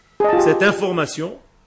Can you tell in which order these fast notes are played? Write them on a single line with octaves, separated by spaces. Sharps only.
G#4 D#5 A5 F4 G4